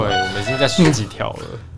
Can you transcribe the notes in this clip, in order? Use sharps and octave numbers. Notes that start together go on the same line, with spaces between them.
F#5 F#6
E5 E6